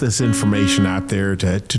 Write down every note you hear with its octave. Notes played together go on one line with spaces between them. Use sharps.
C#4
C#4